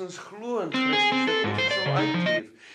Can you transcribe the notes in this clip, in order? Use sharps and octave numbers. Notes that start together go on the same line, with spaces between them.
C4
G#4
C4
A4
G#2
C5
D5
C#3
D#4
F3
D#5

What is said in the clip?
ons glo in Christus dat ons dit sal uitleef,